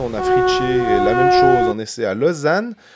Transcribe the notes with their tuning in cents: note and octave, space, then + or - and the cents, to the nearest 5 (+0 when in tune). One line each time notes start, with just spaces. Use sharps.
F#4 -10
F#4 -35